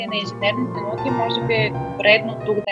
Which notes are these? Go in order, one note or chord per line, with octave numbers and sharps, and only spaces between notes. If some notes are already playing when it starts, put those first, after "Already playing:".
Already playing: G3
F3 C#6
A#2
A3 C6
F3
A#2 B5
A#2
A5
A#2 A#5
A#2
C#2
C#2
C#2 G5
C#2
G#3 E5
B2
D#5